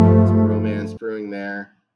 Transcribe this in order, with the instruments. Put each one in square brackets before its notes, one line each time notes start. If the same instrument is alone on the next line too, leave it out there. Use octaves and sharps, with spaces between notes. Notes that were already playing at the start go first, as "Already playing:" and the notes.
Already playing: [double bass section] G2 F3 A3